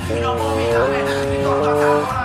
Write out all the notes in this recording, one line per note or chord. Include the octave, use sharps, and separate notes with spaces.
A2
A#2
A2
A#2
C3
C#3
D3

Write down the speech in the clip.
fino a vomitare, ricordo a tavola